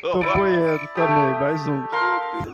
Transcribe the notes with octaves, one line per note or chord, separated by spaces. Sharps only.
E4 D5
A3 G4 D#6
A#4 F5 C6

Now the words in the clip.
Tô boiando também, mais um. Deus.